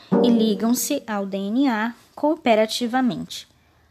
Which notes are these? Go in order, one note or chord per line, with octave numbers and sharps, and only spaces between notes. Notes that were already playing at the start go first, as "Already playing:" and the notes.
F#3 G3 A#3 C#4 D4